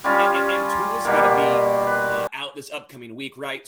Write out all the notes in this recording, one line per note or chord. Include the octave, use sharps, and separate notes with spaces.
G3 C#4 F4
B2 G3 A#3
B4